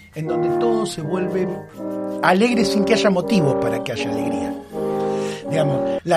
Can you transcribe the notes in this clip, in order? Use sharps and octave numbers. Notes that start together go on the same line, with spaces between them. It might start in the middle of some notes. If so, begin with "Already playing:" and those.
D#3 A#3 F4
G#2 D#3 G3
G3 C4 D#4
G3 C#4 G4
G3 C#4 G4 A#4
G2 G3 A#3 C#4 G#4
D#3 G#3 C4 G4 A#4
A#2 G3 C#4 G4 C#5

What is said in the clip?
en donde todo se vuelve alegre sin que haya motivos para que haya alegría. Digamos, la